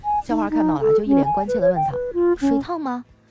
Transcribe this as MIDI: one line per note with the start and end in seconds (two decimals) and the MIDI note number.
0.04 0.19 80
0.29 0.46 63
0.50 0.75 63
0.80 0.97 69
1.07 1.22 61
1.25 1.42 80
1.47 1.58 71
1.60 1.70 73
1.76 1.88 79
1.92 2.11 71
2.13 2.33 65
2.41 2.59 61